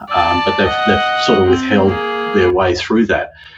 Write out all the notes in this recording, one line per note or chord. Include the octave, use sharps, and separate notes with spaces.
D5 A5
D#5 F#5
C4
A#3 G#4